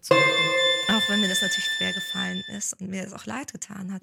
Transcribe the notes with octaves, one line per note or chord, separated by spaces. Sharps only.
C5 A6